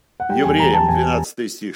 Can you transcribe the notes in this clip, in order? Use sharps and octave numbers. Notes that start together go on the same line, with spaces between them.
F#5
G3 G5
E2 G#5
E2 A#5
E2 A5
E2 G#5